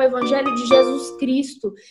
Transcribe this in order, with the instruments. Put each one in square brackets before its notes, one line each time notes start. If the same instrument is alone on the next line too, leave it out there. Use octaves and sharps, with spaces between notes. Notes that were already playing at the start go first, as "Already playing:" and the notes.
[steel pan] D4 F#4 B4 D6
D#6
F4 A#4 D6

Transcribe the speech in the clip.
Evangelho de Jesus Cristo.